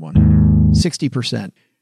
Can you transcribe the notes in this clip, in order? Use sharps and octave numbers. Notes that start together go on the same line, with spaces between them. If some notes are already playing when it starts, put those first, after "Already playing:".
D#2 G#2